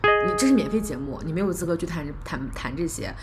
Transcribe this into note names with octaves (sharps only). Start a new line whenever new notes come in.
G#4 D#5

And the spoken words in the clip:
你这是免费节目，你没有资格去谈谈谈这些。